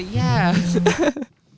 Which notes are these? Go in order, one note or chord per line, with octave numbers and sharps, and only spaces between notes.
A2
E3
B2
D#3
F3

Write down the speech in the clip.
já